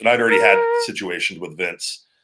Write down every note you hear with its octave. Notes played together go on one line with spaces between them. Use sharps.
A#4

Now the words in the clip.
And I'd already had situations with Vince.